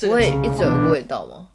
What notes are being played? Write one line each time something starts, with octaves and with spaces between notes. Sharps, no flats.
C2 C#3
B2 E3 B3 D4